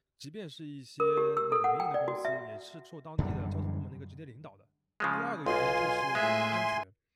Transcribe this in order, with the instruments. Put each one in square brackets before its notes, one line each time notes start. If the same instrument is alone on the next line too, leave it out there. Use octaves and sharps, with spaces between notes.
[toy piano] A#4
G4
E6
A4
F#5
G5
D5
F#4
E5
[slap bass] F#2 D3 G3 G#3
[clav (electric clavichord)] C#3 F3 G#3
[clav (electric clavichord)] B1 [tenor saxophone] F4 [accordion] G#5 C6
[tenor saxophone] A2 [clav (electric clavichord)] G#3 [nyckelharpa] E5